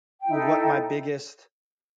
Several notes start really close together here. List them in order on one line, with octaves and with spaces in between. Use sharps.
G5 E4 D#4 A4